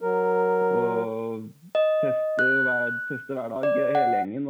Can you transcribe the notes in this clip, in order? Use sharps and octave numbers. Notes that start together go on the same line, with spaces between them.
F#3 A#4
D#5
F#6
D5
F#5